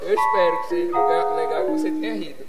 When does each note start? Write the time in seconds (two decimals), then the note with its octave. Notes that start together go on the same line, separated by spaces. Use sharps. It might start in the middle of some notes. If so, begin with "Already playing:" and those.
0.17 A5 B5 C#6 B6
0.70 F4
0.92 G#4 F5 F#5 A#5 D#6
1.56 F#4 D5
1.68 D#4